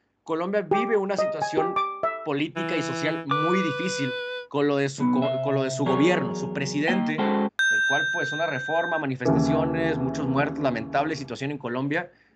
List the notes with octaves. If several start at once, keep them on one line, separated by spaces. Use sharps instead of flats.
G4
D#5
G#5
G4
D6
E5
E3
B4 D6
B1 B3
C3 E5
E2 F#3 G#4 A#4 C#5
A#3 D#5 G5
G#3 C#4 F#4 A4 C5 G5
G6
D#2 C#3 E3